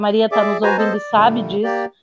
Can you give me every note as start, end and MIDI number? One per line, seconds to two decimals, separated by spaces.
0.32 0.57 68
0.32 0.57 74
0.32 0.57 76
0.32 0.57 86
0.63 0.77 66
0.63 0.77 71
0.63 0.77 72
0.63 0.77 80
0.63 0.77 82
0.78 0.93 59
0.78 0.93 69
0.78 0.93 72
0.78 0.93 75
0.78 0.93 81
0.93 1.13 74
1.14 1.56 46
1.14 1.56 50
1.14 1.56 55
1.14 1.56 57
1.64 1.85 58
1.64 1.85 67
1.64 1.85 74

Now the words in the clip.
Maria está nos ouvindo e sabe disso.